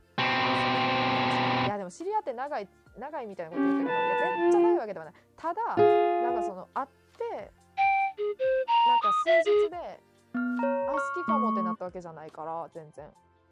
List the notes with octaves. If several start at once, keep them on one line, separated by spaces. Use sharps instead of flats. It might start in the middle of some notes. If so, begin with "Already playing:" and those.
B2 C4
C#4 G4
B4 A5
F4
F4 G#4
G5
G#4
C5
A#5
D#6
E5
G#4
B3 F6
C#5 A#5
C#6 F6
A3 C#6